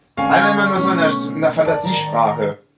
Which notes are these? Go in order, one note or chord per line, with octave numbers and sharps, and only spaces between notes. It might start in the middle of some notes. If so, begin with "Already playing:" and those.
D3 C#4 D4 F5 G#5 C#6
B2 A3 C#4
A#4 D5 A5
D#3 D5 A#5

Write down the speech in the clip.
einfach immer nur so in der, in der Fantasiesprache.